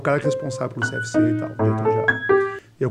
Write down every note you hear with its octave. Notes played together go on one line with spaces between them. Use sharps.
C5
F#6
D#4
A2
A4
G#6
G4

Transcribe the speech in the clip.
cara responsável pelo CFC e tal, diretor-geral. Eu